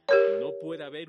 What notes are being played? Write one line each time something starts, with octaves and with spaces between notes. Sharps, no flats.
G4 A#4 C#5